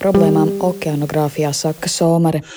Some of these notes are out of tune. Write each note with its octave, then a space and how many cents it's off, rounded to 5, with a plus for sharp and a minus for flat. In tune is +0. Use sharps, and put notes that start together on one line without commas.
G3 +20